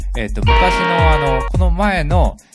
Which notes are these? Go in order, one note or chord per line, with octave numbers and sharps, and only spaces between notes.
A#4 C#5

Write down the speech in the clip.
えー、と昔のあのこの前の、